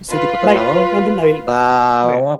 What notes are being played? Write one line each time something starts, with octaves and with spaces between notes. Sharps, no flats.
F4 B4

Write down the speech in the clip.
Zeki potan bai, dago? guantin dabil. Ba, bai.